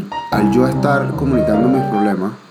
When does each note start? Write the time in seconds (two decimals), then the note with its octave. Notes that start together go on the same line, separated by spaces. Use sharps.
0.12 A#5
0.32 C2 G#5
0.72 C3 G3
1.13 D#2
1.33 D#5
1.53 C#3 G3 A#3 F5
1.74 G5
1.94 G5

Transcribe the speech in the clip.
al, yo estar comunicando mis problemas,